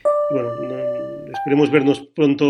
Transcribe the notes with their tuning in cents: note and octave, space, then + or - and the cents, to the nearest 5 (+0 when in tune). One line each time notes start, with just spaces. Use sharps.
D5 +5
G5 +20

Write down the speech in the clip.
Y bueno, no, esperemos vernos pronto